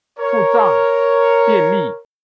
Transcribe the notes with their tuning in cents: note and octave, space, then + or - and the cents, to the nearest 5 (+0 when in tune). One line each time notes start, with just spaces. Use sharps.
A#4 +0 C#5 +0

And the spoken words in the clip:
腹胀、便秘、